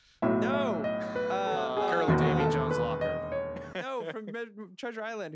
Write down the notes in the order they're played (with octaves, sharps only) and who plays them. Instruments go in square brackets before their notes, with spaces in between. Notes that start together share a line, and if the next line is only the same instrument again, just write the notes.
[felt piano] B1 A2 F#3 [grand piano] E5
[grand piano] E5
D#5
B4
A4
G#4
[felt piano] E1 D#2 D#3 [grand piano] F#4
[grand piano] A4
B4
D#5
C#5